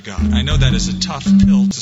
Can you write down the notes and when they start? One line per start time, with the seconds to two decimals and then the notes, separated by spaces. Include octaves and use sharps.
0.18 D#2 G#3
0.50 F1
0.70 F#3 D#4
1.26 G3